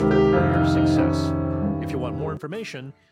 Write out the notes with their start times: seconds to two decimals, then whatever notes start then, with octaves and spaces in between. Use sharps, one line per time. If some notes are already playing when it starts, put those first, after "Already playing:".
Already playing: C#2 C3 D#3 G4 A#4
0.11 G4
0.32 F2 C3 D#3 F4
0.50 F4
0.54 D#4
0.75 D#4
0.96 F2 C3 D#3 C#4
1.61 G2 D#3
2.20 G#4